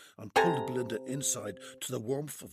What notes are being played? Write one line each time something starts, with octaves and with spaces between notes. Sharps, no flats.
C3 A4 G#5 A#5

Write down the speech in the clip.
and pulled Belinda inside to the warmth of